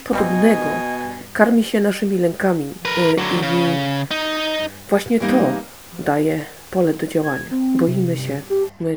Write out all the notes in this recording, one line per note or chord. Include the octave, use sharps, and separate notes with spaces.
G2 B2 G3 C4 D#5 G#5
A#4 B4
D3 F#3
C#3
D#4
E3 G3 A#3 B3 D#4
G#6
C4
C3
G4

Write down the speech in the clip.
podobnego karmi się naszymi lękami yy, i właśnie to daje pole do działania. Boimy się my